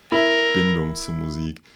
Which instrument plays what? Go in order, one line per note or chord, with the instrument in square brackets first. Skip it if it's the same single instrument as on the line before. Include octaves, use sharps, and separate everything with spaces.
[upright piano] E4 [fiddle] A#4